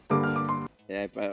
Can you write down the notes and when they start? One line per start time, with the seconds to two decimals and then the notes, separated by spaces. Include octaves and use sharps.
0.10 G2 D3 G3 A#3 D6
0.23 F6
0.36 D6
0.49 C6